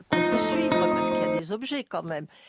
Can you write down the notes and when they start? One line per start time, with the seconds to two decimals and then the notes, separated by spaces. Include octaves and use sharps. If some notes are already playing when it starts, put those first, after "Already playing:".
0.12 F3 D#4
0.32 A3
0.52 C4
0.71 F3 D#4
0.91 C4
1.11 C4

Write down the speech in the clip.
qu'on peut suivre parce qu'il y a des objets quand même.